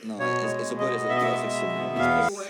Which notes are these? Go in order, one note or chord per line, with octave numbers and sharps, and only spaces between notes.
B2 C#5
G#3
B2
D#5
B3
B2 E5
D#5
E5
G#3
B2
B3
E2 F5